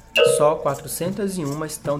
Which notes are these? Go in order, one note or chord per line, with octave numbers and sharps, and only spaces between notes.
A#4 B4 C#5 D#5 E7 F7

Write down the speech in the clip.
só 401 estão